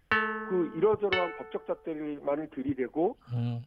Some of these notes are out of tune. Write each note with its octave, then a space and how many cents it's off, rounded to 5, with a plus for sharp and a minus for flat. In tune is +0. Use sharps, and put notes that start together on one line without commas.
A3 -30 A4 +35
A4 +0 F#5 +0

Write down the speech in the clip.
그 이러저러한 법적 잣대를만을 들이대고 음.